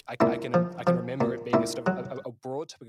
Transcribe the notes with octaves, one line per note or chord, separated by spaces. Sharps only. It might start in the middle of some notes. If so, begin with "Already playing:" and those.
A#2 E4
F3
F3
A#2
A#2 E4
F#3